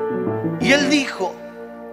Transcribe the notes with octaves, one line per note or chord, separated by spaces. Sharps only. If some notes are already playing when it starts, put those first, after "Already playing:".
Already playing: A4
B2 F#3
A2
E3
E2 F#4
C#3 F#3